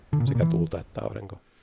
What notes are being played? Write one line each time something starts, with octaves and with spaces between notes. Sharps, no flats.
D3
A#2
C#3
A#2
E3